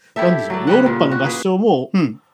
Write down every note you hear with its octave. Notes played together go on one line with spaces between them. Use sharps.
E4 G4 A4 E5
F#3 A4 D5
C#3 G3 F#5
A#2
F#4
A#3 G#4 B4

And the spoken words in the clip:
なんでしょうねヨーロッパの合唱もうん。